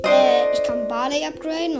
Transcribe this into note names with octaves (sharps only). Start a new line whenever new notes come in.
D4 C5 D#5